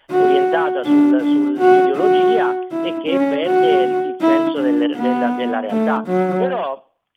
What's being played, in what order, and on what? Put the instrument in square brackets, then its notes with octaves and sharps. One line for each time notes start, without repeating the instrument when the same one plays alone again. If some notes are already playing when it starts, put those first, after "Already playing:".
[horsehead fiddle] F#4
D4
D4
F#4
F#4
E4
C#4
F#4
E4
D4
B3
A3
F#3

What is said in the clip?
orientata sul, sull'ideologia e che perde il, il senso del, della, della realtà. Però